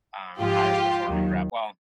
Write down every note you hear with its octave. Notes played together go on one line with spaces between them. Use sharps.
G#2 F3 G#3 F4 G4
D#2 D#3 F#3